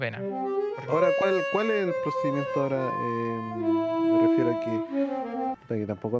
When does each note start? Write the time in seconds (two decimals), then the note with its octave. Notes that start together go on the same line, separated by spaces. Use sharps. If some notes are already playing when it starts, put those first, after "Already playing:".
0.13 G3
0.28 C4
0.42 G4
0.56 G#4
0.71 A#4
0.86 C5
1.00 C#5
1.87 C5
2.01 C5
2.16 C5
2.31 C#5
2.45 C5
2.59 A#4
2.73 F4
3.55 F4
3.60 E4
4.90 C#4
5.05 C4
5.19 A#3
5.34 C4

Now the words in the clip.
pena. porque- Ahora, ¿cuál, ¿cuál es el procedimiento ahora? Eh, me refiero a que tampoco